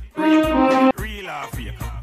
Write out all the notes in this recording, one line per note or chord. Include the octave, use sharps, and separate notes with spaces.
D#4
C4